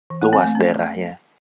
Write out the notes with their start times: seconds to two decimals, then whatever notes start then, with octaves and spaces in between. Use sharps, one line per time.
0.10 E3
0.22 A#3
0.33 C4
0.44 A3
0.55 C#4